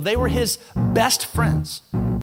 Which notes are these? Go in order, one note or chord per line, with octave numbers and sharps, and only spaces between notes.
D#2 D#3 G#3 C#4
B1 A#2 F#3 A#3
F1 D#2 D#3
B1 A#2 F#3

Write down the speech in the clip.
They were his best friends.